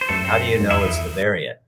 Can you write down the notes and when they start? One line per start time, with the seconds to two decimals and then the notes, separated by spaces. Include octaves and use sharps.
0.01 C5
0.09 F#2 A3 A4
0.25 C4 C5
0.61 F#2
0.70 E2 E4 E5
0.81 D#4 D#5
0.85 E2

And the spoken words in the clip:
How do you know it's the variant?